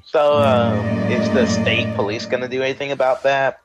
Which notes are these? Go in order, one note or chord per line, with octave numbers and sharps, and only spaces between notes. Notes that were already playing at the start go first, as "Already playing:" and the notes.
F#2 A2 G#3 A#3 D5 D#5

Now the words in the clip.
So, um, is the state police going to do anything about that?